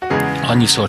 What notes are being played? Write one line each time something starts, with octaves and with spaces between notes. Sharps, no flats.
F#4
E2 C#3 G#3 B3 G#4